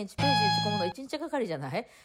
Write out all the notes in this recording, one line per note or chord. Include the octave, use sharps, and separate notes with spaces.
A2 E3 G#5